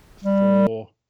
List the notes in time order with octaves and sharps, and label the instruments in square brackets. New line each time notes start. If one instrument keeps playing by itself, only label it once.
[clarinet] G3